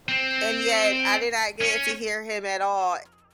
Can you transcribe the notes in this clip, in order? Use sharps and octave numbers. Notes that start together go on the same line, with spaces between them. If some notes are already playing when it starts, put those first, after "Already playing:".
C4
C#4